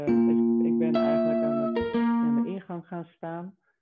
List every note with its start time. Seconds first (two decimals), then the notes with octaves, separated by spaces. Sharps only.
0.07 A#3 F4
0.95 E5
1.76 A#4
1.94 A#3